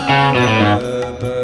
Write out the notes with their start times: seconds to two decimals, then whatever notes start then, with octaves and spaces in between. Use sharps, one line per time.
0.09 C#3
0.35 B2
0.47 A2
0.60 G#2